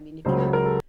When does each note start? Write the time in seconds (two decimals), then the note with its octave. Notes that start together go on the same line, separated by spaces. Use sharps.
0.25 C#2 C#3 F#3 C5
0.53 A#4
0.65 A4